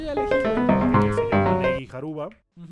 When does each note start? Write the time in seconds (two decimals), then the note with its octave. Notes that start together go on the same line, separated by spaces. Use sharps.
0.17 G#4
0.31 C5
0.45 A3
0.57 B3
0.69 C2
0.81 E2
0.94 G#2
1.17 A#4
1.32 G2
1.46 F#3
1.64 C5